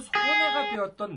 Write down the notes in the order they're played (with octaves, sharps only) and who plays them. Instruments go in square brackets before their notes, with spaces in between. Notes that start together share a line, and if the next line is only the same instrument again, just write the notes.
[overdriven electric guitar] G#4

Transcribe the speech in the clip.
손해가 되었던